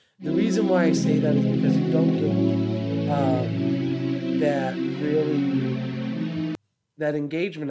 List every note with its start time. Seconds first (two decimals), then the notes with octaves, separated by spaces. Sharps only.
0.18 F#3 C4 E4
0.84 C3 E3 G#3 C4
1.49 C#3 E3 G#3 C4 F#4
2.14 A2 F#3 C#4 E4
2.80 A2 E3 A3 C#4
3.45 C3 F#3 C#4 E4
4.10 F#3 C4 E4
4.76 C#3 F#3 C4 F#4
5.41 C3 F#3 A3 C4
6.06 E3 A3 D#4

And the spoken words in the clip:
The reason why I say that is because you don't get um that really that engagement.